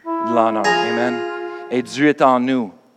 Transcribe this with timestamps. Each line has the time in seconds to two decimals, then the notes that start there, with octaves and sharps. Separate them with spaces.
0.04 E4
0.64 F4 G#4 A#5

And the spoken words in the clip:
de l'honneur. Amen. Et Dieu est en nous.